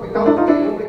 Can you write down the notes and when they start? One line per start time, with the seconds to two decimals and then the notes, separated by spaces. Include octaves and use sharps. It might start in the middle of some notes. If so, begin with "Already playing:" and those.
0.15 G#3 A#3
0.26 D4 E4
0.37 D#4 F4
0.48 D4 E4